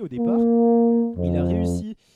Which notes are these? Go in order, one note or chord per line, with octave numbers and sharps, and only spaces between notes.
A#3
F2